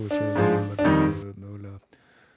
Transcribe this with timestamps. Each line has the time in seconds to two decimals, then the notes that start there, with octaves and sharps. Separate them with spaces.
0.11 D4
0.36 G#2 F3 G#3
0.79 D4
0.84 F2 D#3 G3 D#4